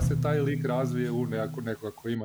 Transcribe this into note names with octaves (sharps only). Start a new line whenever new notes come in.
B2 D#3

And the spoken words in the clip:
se taj lik razvije u nekako, nekoga koji ima